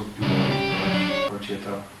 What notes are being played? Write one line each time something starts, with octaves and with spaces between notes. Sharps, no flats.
C#3 G3
G4
F#3 G4
D4
C#5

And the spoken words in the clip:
důvody, proč, proč je, to,